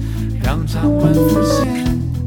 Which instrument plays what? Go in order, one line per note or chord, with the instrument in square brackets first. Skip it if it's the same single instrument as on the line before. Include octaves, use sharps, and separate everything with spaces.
[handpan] D4
D#3
B4
D5
C#5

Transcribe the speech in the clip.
让掌纹浮现，